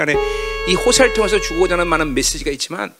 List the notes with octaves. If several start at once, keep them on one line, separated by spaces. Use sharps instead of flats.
D#1 G#4 A4 C#5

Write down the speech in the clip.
안에 이 호세를 통해서 주고자 하는 많은 메시지가 있지만